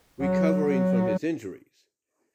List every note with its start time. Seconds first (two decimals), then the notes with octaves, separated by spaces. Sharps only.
0.21 F#3
0.66 F#3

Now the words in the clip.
recovering from his injuries.